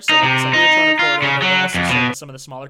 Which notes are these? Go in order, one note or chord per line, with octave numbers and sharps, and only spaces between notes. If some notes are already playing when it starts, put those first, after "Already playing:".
D#4
C3
D#4
F4
C#3
F#3
F2
B2